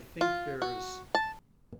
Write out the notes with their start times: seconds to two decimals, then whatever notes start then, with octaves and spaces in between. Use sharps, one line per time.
0.21 F4
0.62 F#4
1.15 A5